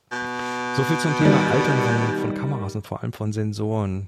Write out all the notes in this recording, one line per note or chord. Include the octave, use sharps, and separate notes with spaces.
B2
D#3 G3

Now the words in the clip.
So viel zum Thema Altern von, von Kameras und vor allem von Sensoren.